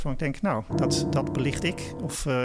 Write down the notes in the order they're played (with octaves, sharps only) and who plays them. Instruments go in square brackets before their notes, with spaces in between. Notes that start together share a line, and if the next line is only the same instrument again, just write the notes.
[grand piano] G1 C#2 F#2 D3 E4 F4